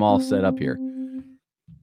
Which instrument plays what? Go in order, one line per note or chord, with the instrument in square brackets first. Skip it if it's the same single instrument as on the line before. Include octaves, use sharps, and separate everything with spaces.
[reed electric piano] C4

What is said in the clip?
all set up here.